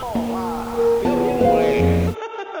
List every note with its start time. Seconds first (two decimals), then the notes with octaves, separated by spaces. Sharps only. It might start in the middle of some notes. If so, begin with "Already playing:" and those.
0.15 A#3
0.73 A#4
1.05 C3 E3 B3 F4 G#4 A5
1.41 A#3 B4 C5 F5
1.79 F2